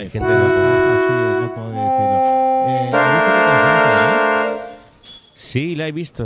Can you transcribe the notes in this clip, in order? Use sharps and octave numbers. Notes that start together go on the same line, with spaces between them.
E4 F#4 F#5
C4
A3 D4 A#4 C5 F5